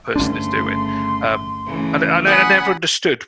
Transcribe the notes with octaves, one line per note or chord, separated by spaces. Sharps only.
G1 C#3 A3 C#4 D4 C6
C#3 E3 A3
F#5 G#5 B5 D#6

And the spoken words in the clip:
person is doing. Um, and, and I never understood